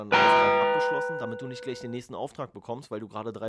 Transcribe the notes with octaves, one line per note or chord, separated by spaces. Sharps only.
B4 G5 A#5